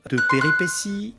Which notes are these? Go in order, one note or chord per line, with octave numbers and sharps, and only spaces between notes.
F#6
C6
F#6